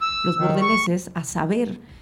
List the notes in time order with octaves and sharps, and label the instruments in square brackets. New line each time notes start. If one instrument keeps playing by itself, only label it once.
[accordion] E6
D#3
C#6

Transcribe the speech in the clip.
los bordeleses, a saber